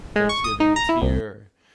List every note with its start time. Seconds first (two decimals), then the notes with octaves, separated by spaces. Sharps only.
0.16 G#3
0.29 C#6
0.44 D#6
0.60 D#4
0.76 A#5
0.89 E4
1.02 C2